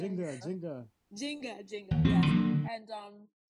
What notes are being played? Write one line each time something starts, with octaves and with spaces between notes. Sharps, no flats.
D#2
A1 F3 C4
D3 F#3 A#3